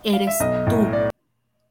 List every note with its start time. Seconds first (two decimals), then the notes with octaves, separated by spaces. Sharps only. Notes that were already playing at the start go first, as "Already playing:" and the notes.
0.13 F5
0.27 E5
0.40 B1 D#5
0.67 A2
0.93 D5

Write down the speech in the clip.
eres tú.